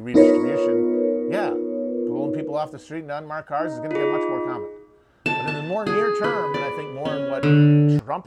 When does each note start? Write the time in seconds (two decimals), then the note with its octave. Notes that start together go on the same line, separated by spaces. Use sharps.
0.14 B3 D#4 F4 A#4 B4 C#5
3.59 D#4
3.91 F4 G#4
5.26 A5
5.48 A5
5.87 G#4
6.24 B4
6.54 D5
7.05 C#4
7.43 D3